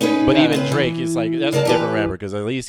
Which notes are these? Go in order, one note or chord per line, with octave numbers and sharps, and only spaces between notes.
C#4 D#4 G#4 B4
C#3 C4 B4
E3
C#3 A#4 D5 A5
E3 G4 B4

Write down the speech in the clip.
Like, you but gotta- even Drake, it's like that's a different rapper because at least